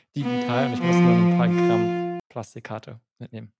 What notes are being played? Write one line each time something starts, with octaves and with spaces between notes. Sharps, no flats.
B3
F3
F4